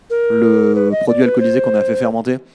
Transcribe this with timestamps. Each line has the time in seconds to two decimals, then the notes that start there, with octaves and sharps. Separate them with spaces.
0.10 A#4
0.75 B4
0.92 D#5
1.08 D5
1.24 B4
1.40 C5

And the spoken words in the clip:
le produit alcoolisé qu'on a fait fermenter